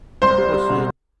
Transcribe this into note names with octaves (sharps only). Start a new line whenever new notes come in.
C2 C5 C6
G3
G3
B2